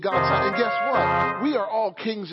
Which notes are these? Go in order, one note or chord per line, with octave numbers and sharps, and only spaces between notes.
F2 C3 D#3 C5 D#5
C#5 F5
F2 C#3 F3 C5 D#5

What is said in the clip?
God's sight. And guess what? We are all kings